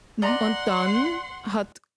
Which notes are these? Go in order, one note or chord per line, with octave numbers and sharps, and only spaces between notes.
D5 D#5 F#5 A#5 C6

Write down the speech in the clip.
Mhm. Und dann hat